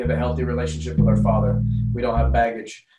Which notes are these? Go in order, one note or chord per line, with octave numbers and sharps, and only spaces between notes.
D#2
A#1 A#2 D#3 G#3
C2